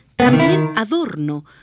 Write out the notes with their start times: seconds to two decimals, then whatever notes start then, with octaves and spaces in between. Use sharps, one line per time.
0.20 B3
0.26 C3
0.33 D#3
0.40 E4
0.46 D#3